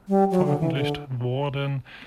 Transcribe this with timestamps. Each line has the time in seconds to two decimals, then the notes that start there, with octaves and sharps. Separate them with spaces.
0.09 G3
0.31 F#3
0.46 D3
0.60 E3
0.76 D3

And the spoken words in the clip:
veröffentlicht worden,